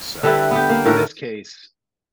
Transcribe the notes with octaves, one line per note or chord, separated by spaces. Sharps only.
D3 G3 E4 B4
B3 G4
A#3
A2 F#4 A4 A#4